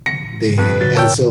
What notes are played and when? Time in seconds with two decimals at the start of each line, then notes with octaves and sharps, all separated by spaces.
0.06 A#6 C#7
0.58 F2 B4
0.81 F#3 A6
0.95 A#4 C#5 G5 A5 E6